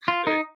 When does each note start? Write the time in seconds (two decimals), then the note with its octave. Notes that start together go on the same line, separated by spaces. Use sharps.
0.08 F4
0.27 D#4